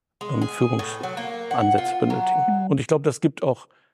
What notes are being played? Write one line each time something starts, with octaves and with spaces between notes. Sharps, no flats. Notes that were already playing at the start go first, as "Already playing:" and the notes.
G#3
G#4
A2
F#3
A#3
F#5
F4
F#3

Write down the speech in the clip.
ähm, Führungsansätze benötigen. Mhm. Und ich glaube, das gibt auch